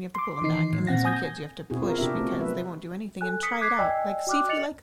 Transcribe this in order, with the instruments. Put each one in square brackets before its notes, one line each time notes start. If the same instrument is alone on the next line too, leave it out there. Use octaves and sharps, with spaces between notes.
[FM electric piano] C6 D6
D#3 E3 D#4 C7
A2
A#2 C4 F#5 A#6
G#5 D#6 G6 G#6 A#6
[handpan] B2 C4 E4 F#4 G#4
F4 A#4
C3 C4 D4 G4 A#4 E5
A3 B3 F#4
F#3 B4 E5
[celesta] A4 G#5 F#6
D#6 B6 C#7
D6 F#6 G#6 B6 C7
D5 D#5 G5 G#5 E6
F#4 G5 D6 F6 F#6
D#5 A6 C#7 F7 F#7